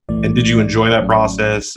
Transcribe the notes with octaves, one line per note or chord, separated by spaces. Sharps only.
B1 A2 E3 A3 D5
A1 A2 F#3 C#4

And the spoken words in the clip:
and did you enjoy that process?